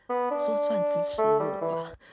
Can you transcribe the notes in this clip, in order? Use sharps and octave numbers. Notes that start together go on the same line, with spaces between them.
B3
D4
A3
G3
E3